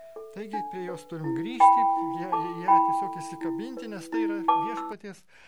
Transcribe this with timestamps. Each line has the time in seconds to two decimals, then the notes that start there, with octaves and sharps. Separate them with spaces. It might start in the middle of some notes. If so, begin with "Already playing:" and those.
Already playing: E5
0.16 A4
0.53 D4
0.88 B4
1.24 E4
1.60 B4 G5 B5
1.97 E4
2.32 A4 A5 D6
2.68 E4 G5 B5
3.04 A4
3.41 E4
3.77 B4
4.12 E4
4.48 B4 A5 D6
4.77 E6